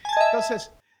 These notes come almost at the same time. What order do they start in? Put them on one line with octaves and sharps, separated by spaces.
G#5 A5 G#6 D#5 E5